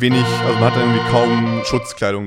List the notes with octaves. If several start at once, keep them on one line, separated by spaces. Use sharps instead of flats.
A#2 F3 A#4 F#5 C6
C5 D5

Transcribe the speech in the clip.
wenig, also man hat dann irgendwie kaum Schutzkleidung